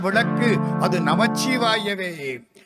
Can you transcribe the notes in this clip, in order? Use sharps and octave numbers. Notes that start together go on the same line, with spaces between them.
D3 F3 A3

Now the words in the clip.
விளக்கு அது நமச்சிவாயவே.